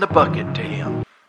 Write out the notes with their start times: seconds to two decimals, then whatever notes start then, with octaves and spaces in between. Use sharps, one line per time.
0.10 G#1 F#2 D#3 F3
0.47 C#3
0.59 D#3
0.72 C#3
0.85 A#2 D#3 F#3